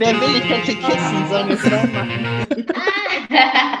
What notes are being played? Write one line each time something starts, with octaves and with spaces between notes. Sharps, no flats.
F3
G#3 G#4
F3
F3
C4
D#4
F3
D#3 C4
D#4
G#4
C3 C5
C5
A#2 C5
A#2
A#2 A#4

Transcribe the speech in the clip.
Wer will, ich hätte Kissen, sollen wir da machen?